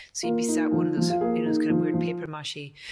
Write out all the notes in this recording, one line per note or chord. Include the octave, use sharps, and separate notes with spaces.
A#3 F4
D#4
F3
F3
F4
A#3 G#4
D#4
F3
F3